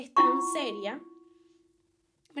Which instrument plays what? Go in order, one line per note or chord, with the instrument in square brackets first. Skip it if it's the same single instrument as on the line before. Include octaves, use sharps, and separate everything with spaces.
[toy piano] E4 F4 F#5 C#6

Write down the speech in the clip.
es tan seria. Me